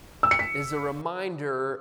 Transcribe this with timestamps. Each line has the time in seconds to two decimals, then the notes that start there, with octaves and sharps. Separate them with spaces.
0.23 E6
0.31 C#7
0.39 B6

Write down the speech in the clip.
is a reminder